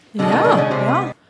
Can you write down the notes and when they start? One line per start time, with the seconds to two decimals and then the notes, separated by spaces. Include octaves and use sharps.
0.19 B2 D3 G#3 D4
0.32 D#3 D#4
0.44 D3 D4
0.57 C#3 C#4
0.71 C3 C4
0.88 B3